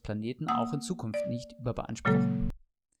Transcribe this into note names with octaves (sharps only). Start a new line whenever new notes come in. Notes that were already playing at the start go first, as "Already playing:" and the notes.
A#3 F#5 D#6 E6
D5
A#2 C#3 F#3 G#3 A#3 A4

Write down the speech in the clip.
Planeten auch in Zukunft nicht überbeanspruchen.